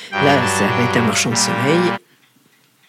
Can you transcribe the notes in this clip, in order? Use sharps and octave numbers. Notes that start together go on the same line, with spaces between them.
G2 F#3 G5
A5
G5
A#2 G3